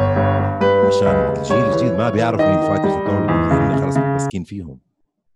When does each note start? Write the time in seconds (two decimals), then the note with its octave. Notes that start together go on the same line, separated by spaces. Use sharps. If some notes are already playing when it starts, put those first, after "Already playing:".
Already playing: G1 C#5
0.16 G2
0.38 G2
0.61 G3 B4
0.83 G3
1.06 C#2
1.28 C#2
1.50 G3 C#5
1.72 E3
1.95 E3
2.17 E3
2.39 D#3 D#5
2.62 D#3
2.84 G3
3.05 G#2
3.28 E2
3.51 C#3
3.73 C#3
3.95 C#3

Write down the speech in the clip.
عشان الجيل الجديد ما بيعرف مين ال fighters هدول اللي هن خلص متمسكين فيهم.